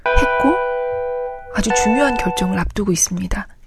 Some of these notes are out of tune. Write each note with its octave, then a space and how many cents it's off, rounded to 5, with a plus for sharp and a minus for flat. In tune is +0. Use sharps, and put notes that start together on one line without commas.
B4 +0 E5 +0 G5 +0
B4 -5 F#5 +0 A5 +0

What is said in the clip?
했고 아주 중요한 결정을 앞두고 있습니다.